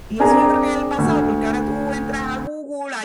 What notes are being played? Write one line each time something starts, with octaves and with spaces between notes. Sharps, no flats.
C4 D4 G#4 A#4 G#5 A#5
D2